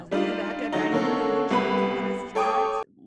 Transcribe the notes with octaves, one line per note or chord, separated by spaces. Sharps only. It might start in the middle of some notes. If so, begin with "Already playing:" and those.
G3 D4 D#4 F4
D3 F#3 D#4
D3 A3 A#3 C#4 A4
C2 B3 B4 B5
A4 C#5 G5 D6 D#6